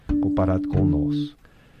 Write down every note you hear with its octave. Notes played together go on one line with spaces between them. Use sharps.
D4
D3 D4